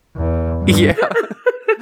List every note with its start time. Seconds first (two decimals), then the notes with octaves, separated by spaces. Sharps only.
0.16 E2
0.61 G2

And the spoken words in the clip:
yeah.